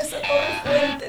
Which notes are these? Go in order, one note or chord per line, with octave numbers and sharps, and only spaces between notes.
G5 A5
D2 B2
C#4 A5